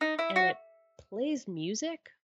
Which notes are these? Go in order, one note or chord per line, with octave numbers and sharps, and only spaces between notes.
D#4
E4
F#4